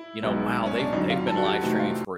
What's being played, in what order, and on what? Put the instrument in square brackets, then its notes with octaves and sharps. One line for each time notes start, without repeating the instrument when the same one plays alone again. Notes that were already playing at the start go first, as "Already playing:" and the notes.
Already playing: [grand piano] E4
[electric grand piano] B1 B2 G#3 B3 D#4
[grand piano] C#4
D4
[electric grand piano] F2 D3 F#3 [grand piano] D#4
[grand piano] F4
A4
F#4
G4
[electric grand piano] C3 E3 A3 C4 D#4 [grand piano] F#4
[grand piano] F4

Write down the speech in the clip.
you know, wow, they've they've been live streaming for